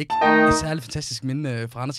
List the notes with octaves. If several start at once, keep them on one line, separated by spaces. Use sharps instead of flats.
A5
D#3 A3 D#4 D#5 G5